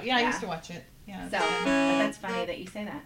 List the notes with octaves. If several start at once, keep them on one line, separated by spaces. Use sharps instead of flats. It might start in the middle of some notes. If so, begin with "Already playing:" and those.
G#4 A#4
E3 C#4
A#3